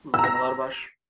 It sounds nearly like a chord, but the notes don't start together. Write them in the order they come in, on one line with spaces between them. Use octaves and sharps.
E6 A#5 A#6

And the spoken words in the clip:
uygulamalar var.